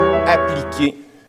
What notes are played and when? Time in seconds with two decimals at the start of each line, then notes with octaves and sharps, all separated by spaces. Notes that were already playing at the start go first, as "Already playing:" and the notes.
Already playing: E2 E3 G3 C#5
0.13 E5
0.34 C#5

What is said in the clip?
appliquer